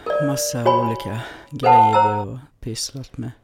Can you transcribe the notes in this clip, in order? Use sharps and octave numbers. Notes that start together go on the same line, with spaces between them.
A#4 D5
F#4 C#5 G#5 B5
A4 B4 C5 F#5 A5
C5 A#5 E6